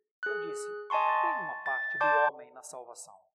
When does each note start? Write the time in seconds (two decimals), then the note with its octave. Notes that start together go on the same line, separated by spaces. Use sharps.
0.23 G#4 F#6
0.90 D#5 G#5 A5 C6 C#6
1.09 A6
1.66 A6
2.01 D5 A5 C6 D6 G6